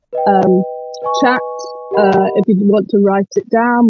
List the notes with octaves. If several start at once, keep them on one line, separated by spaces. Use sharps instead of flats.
B4 D#5 G5
B4 D#5 G#5 C#6
G4 A#4 D#5 F#5 B5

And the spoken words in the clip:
um, chat uh, if you want to write it down.